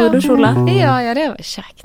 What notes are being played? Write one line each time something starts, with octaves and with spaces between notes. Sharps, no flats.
F#3
D4
C#4
B2
B2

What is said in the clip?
brudekjole. Ja, ja, det var kjekt.